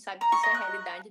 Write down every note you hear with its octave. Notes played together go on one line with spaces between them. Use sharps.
A#5
C#6
D#5
F#6